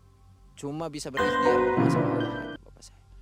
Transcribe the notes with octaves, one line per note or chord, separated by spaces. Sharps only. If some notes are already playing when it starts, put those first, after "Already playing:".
G2 B3 C5 C6 F#6 A#6
F#4 B4 A#5
A#2 C#3 E3
D4 E4 B4
G6